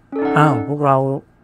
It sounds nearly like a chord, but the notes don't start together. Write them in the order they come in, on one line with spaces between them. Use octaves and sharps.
C#4 A4 D5 D#4 F#5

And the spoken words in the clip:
อ้าว พวกเรา